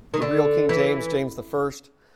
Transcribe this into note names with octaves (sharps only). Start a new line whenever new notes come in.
D#3
D3
E3